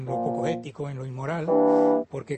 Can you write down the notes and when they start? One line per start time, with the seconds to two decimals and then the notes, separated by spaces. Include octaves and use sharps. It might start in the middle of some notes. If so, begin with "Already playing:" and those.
0.06 A#2 F3 A#3
1.47 E3 G3 A#3 D4